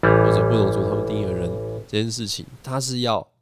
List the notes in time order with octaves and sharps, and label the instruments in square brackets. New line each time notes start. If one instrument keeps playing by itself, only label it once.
[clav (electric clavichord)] A1 E3 G3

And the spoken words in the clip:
或者不同族他们定义的人这件事情，他是要